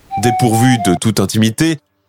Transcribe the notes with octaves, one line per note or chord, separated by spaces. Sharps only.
G5
F#5
G5
F5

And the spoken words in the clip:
dépourvu de toute intimité,